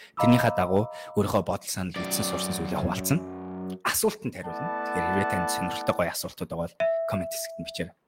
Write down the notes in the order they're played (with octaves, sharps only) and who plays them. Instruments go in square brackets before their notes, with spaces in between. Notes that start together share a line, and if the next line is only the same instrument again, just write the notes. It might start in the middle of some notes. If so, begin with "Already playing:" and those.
[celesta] D#5 F5 A#5 B5 D6 E6
[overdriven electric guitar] F#2 D5
[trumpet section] A3 B3 E4 D5 F#5 A5
[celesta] E5